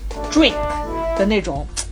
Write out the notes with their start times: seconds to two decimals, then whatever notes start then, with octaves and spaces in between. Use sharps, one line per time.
0.12 F#2 D3 A3 D4
0.48 B2 A3 D4
0.83 B2 A3 E4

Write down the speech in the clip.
drink 的那种